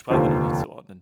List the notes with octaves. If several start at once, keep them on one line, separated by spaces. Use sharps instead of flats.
F1 D#2 D3 F3 C5